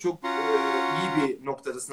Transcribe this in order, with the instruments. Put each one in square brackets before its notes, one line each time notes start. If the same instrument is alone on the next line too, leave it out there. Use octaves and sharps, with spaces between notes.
[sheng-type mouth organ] C#4 F4 F#4 F#5 A#5 C6